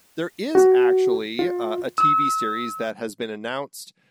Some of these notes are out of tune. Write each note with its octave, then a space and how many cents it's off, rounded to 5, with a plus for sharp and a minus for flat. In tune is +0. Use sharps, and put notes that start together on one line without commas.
F#4 +20
F4 +30
E6 -35